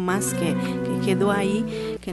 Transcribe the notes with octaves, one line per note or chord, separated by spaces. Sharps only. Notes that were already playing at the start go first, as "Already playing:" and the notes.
C3 F#3 B3 F#4
C5
B4
D#3 A3
A4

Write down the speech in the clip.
más que, que quedó ahí, que